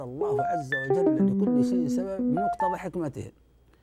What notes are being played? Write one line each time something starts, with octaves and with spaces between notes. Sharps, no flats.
G#4
F5
A6
G4
D#4
G3
B3
B3
F5
A5